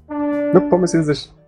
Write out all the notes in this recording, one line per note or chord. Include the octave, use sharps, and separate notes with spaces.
D4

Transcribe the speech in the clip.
No pomysł jest dość